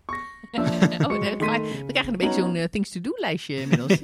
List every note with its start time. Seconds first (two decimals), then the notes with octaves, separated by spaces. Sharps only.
0.09 C#6 A#6
0.58 F3 A#3 D4 E5 E6
1.09 F#3 G#3 C#6 C#7
1.40 D#3 A3 C6 B6 D#7
1.71 C#3
2.22 B3 C#4 D#4 F#4 A#5 F#7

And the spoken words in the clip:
oh, gelijk. We krijgen een beetje zo'n things to do lijstje inmiddels.